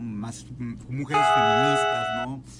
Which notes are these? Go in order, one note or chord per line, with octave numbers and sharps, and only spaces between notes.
G#4 E5 F#5